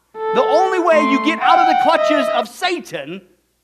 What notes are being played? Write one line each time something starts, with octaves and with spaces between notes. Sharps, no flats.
A4
A3 C6
F#5 G5
D#5 E5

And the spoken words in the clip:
The only way you get out of the clutches of Satan